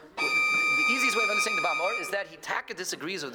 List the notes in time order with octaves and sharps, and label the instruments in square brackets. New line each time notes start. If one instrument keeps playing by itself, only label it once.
[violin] D#6 D7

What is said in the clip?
the the easiest way of understanding the Baal Ma'or is that he taka disagrees with